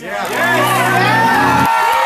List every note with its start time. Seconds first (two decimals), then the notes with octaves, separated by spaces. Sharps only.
0.17 B2 F#3 B3 D#4 F#5
0.50 B2 F#3 C#4 A#5
0.82 B2 A#3 C#4 A#5
1.16 F2 C#3 G#3 G#5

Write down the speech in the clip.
Yeah.